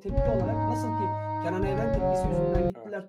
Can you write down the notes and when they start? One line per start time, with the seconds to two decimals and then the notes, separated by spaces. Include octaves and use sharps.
0.08 A#2 C#4
0.17 C3
0.25 A#2
0.40 G#2 D#4
1.56 D#4
1.62 C3 C#4
1.78 D#3
1.93 C#3 F#3
2.24 D#3 F3
2.55 C#3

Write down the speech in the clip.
tepki olarak nasıl ki Kenan Evren tepkisi yüzünden gittiler